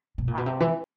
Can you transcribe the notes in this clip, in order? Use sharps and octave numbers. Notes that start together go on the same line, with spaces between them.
B2
A#2
B2
C3
E3